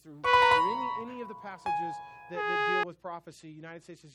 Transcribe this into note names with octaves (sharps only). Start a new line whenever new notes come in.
B4 C#6
B5
A#5
B5
G#5
G#4